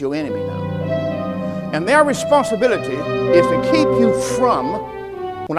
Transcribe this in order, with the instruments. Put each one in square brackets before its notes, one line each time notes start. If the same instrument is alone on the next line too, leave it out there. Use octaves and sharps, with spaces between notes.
[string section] G2 D#3 F#3 C4 B4
E5
D#5
E5
C2 B2 G3 C4 D#5
D#5
C5
C5
C5
B4
A4
G4
G2 E3 A3 F#4